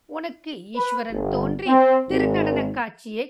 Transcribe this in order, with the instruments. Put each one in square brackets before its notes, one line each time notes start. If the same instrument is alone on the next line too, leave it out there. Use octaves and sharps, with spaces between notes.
[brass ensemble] B4
G1
C4
G#1